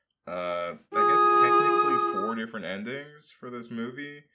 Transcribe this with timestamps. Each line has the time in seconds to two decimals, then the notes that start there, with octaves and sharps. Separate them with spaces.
0.95 F4 G#4 D#6